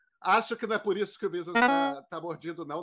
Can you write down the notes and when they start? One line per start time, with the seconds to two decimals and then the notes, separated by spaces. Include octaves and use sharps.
1.55 A#3
1.61 B3
1.68 C#4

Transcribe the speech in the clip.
acho que não é por isso que o Bezos está tá mordido, não.